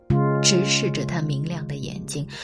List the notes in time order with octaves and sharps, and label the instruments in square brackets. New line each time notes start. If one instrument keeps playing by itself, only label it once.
[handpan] C#3 G#3 F4